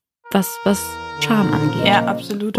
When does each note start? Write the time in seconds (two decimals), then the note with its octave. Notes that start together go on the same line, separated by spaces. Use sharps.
0.26 A#4
0.65 E2
1.12 D3
1.43 A#2 C#3 F3 D#4
1.79 A#3 D#5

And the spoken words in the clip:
was, was Charme angeht. Ja, absolut.